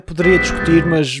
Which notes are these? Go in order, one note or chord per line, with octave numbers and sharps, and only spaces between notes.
A#1 G2 B3 C4 B6
C#2 A6